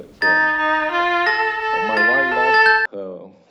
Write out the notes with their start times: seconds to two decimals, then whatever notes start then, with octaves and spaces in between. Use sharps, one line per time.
0.22 D#4 A6
0.57 D#4
0.92 F4
1.27 A4 A#6
1.62 A4
1.96 F4 A6
2.32 A4
2.54 A6
2.66 G6